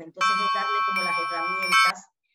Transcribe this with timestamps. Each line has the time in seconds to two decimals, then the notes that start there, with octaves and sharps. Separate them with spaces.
0.21 C#6 E6 G6 D7
0.96 D7
1.63 D7
1.72 C#6 E6 G6 C#7